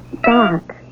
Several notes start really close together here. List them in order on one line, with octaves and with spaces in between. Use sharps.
E5 E4 F5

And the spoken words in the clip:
dark